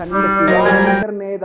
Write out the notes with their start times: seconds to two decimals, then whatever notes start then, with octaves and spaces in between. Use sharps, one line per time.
0.12 G3 D#4
0.36 D5
0.48 A#2 F#3 C5 D#5 A#5
0.65 F#3 G3 A#4 G#5
0.86 G5